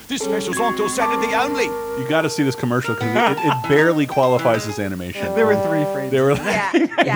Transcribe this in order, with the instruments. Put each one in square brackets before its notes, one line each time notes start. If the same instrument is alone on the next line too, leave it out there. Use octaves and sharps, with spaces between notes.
[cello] G3 C#4 [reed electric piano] G#4 A4
[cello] G#3 C4 [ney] F#4 [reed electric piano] C#6 G#6
[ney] A#4 [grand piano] A5 D6
[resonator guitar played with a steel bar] A#4
B3
A#4
A5
E3
D#4
G5
C5
E3
G#3
G#4
[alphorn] G3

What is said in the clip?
This special's on till Saturday only. You got to see this commercial because it, it, it barely qualifies as animation. There were three frames. They were Yeah, yeah.